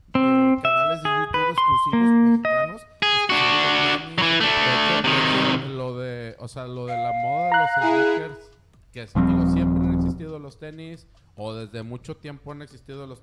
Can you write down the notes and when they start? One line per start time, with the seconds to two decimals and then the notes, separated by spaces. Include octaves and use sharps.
0.15 C4
0.65 E5
1.05 G#4
1.34 B4
1.58 C6
1.93 A#3
2.45 D#5
3.02 G#4
3.30 D4 F#4
4.18 E3 F#3
4.40 A3 D4
5.04 C3 D#3
6.88 F5
7.52 A#5 F#6
7.80 E4 G#4
9.15 D#1 F3 G3 C4